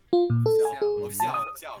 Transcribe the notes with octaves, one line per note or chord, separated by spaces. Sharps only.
F4
A#2
A4
G#5
G#4
A5
D#6